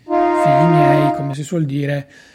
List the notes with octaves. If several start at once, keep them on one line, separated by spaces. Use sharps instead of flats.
D#4 F4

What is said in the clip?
figli miei, come si suol dire,